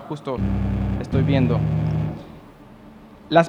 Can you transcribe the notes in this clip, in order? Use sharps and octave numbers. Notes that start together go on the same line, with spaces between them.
B1 G2
D#2 A2 E3